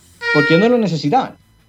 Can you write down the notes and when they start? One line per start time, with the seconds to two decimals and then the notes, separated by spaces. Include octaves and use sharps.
0.22 A#4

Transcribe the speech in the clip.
porque no lo necesitaban.